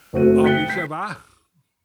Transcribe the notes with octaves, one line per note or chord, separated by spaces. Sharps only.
F#1 A3 C4 F#4 A4 D#7
G5 F#6 A6 B6 C#7 G7
G6 B6 C7